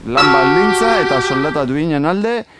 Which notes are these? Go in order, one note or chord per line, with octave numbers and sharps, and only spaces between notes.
F#4 G4 A5 C#6 E6 F6